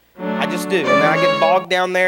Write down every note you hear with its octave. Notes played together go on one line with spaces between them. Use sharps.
F#3 A3 D4
E3 G#3 C#4 D5
C#5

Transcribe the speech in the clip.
I just do. And then I get bogged down there.